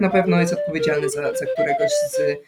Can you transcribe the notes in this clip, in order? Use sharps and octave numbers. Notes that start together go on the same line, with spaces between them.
F5
A4
A#4
C5
D5
A#4
A4
G4
A4
A#4
C5
C5
E5
F5
E5
D5
C5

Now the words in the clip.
na pewno jest odpowiedzialny za, za któregoś z